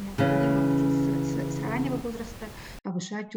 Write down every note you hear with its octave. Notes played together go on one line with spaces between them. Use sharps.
C#3 E3 C#4